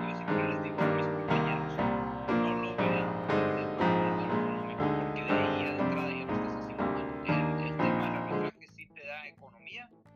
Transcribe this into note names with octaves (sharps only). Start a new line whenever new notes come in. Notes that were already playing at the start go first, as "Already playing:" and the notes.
Already playing: A#1 A#2 G3
G2 D#3 G#3 C4 D#4
G2 D#3 G3 A#3 D4
C2 C3 D#3 A#3
C2 A#2 G3
A#2 F3 A#3 D4
A#1 G#2 G3 C4
G2 D3 G#3 C4 D#4
A#1 G#2 F3 C4
A#1 A#2 F3 G#3
D2 D3 G#3 D#4
G#1 G2 D3 G#3 C4
F2 C3 G3 D4
C2 A#2 G#3 D#4
D2 C3 G3 A#3
D#2 D#3 A#3 D4
A#1 A#2 F3 C4 D#4
D3 F3 G#3